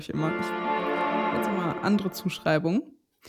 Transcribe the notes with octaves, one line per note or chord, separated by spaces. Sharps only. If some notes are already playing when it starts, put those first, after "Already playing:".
F3 F#3 A3 D4 F4